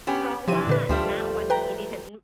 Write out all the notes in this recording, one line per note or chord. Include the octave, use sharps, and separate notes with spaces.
B3 C#4 G4
C3 E3 F3 G4 D#7
A#2 D3 B4
D2 F3 G3 A3
B4 G5 A#5